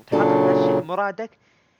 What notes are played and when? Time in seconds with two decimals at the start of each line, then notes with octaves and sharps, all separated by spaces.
0.12 A#2 C#3 F#3 D4 A4